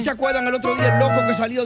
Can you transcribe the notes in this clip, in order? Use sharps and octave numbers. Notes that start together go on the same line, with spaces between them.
F#5
F4 C#6
A#2 D#5
E5